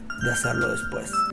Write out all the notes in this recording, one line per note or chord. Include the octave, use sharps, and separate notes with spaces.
F6
G6
G6
F6
E6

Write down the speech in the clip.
de hacerlo después.